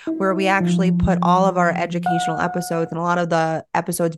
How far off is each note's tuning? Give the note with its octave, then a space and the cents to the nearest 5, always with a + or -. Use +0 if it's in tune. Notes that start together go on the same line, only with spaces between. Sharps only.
E4 -40
F3 +5
F#5 -40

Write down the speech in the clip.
where we actually put all of our educational episodes and a lot of the episodes